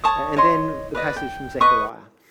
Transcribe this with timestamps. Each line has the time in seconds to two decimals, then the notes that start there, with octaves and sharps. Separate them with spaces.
0.04 C#5 A5 C#6 D#6
0.36 C#5 D#5 C6
0.95 B4 D5 D#5
1.16 G5
1.60 B4 D#5 C#6 D#6